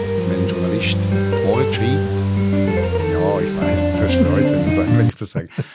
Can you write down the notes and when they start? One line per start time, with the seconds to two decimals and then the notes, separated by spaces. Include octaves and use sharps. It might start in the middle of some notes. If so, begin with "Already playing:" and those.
Already playing: G2 A#4
0.17 F3
0.49 F3
0.80 G2
1.12 G3
1.33 A#4
1.43 G2
1.54 A4
1.74 G2 G4
2.05 G2
2.37 G3
2.53 D4
2.68 F2 A4
2.77 C5
2.83 A#4
2.95 A#4
2.99 D#3 A4
3.31 G3
3.62 F2 D4
3.77 D4
3.94 F2 D4
4.09 C4
4.25 D3 C4
4.36 C4
4.45 D4
4.56 F2
4.67 D#4
4.87 A#2 D4